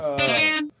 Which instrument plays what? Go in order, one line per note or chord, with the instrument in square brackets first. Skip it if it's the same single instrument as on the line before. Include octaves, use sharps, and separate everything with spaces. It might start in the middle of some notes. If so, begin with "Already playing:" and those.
[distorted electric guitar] D4
A#3
D#4